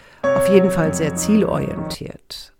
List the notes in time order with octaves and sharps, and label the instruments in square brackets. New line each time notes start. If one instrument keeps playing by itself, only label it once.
[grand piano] C3 [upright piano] C#5
[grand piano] F#3
F2
D#4
D#4
D#3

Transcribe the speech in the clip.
auf jeden Fall sehr zielorientiert.